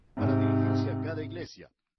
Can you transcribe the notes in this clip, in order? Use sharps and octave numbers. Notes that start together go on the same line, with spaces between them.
G#2 C3